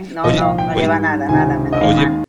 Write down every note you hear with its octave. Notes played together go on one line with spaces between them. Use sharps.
C2 A#2 F3 D#5
F5
G5
G#2 G3
C#2 C3 D#3 G#5
D#5
D#2 D#3 G#3 F5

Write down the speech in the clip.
No, Oye, no, no oye. lleva nada, nada, menos Oye, mal.